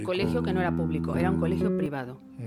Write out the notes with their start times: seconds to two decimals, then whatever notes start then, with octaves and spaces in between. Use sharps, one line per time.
0.22 E2
0.68 E2
1.14 E2
1.61 F#3